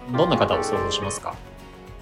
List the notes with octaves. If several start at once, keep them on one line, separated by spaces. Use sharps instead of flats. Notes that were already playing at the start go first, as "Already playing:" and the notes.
Already playing: B3
D#3 F4 G4
F#4 G#4
G2
G4 A4
G#3 C5 D5
C#5 D#5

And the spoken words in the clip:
どんな方を想像しますか？